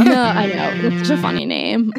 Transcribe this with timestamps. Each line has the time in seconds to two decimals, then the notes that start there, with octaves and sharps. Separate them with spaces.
0.24 F3
0.41 G3
0.57 G3
0.73 F3
0.90 F3
1.23 F3